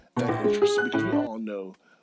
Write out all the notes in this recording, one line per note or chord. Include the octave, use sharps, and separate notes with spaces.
B2
A#1
G#3
G#4
F#6
A2
D4